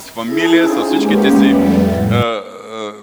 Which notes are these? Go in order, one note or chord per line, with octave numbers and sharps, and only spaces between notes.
E4 G#4 A4
C4 C#4 D#4 F4 G#4 C5
G#3 A#3 B3 C#4 G4
F2 G3 A3 B3
A2